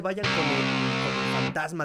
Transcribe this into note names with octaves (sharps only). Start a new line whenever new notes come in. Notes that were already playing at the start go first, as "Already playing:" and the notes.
C2